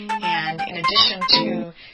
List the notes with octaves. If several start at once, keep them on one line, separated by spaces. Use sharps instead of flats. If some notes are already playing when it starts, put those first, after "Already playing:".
Already playing: G#3
A5
A5
G#5
G5
G5
C6
C#6
C6
E3 A3 C4 B5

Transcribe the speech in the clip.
And in addition to